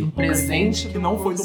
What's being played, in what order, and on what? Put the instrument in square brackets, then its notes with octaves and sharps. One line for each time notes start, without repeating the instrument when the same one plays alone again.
[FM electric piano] E2 C#4 C7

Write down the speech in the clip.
Um presente que não foi do.